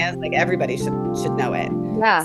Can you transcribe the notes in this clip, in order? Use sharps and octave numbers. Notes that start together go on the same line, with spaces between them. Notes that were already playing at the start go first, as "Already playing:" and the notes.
Already playing: C3 F3 C4
G4
F4
C3 G3 D4 F4
C3 G3 D4 A4
G4
F4
G4
C3 A3 C4
F3 A3 D4 F4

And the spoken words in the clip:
is like everybody should, should know it. Yeah.